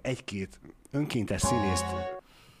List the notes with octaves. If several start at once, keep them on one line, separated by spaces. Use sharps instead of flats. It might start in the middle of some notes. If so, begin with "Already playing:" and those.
F2 G#3 C4 F#4 C#5 G#5 C6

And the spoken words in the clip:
egy-két önkéntes színészt